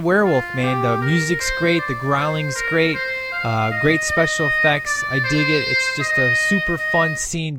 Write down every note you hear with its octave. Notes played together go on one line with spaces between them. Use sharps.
F4
G4
A#4
C5
D5
C5
A#4
C5
F5
D#5
D#5
D5
C5
D#5
D#5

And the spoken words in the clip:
werewolf, man. The music's great, the growling's great. Uh, great special effects. I dig it. It's just a super fun scene,